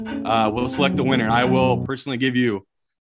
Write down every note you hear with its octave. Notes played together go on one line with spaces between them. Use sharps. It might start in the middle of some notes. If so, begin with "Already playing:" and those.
Already playing: A3
C#4
A3
E4
C4
F#3
D3
A3
B2
F#3
B2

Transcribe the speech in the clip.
Uh, we'll select the winner. I will personally give you